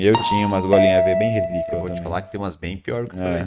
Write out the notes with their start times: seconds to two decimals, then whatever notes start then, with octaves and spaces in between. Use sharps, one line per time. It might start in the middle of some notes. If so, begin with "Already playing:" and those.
0.15 A#5
0.73 E5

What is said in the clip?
Eu tinha umas golinhas V bem Eu ridículas vou te também. falar que tem umas bem piores do que essa É.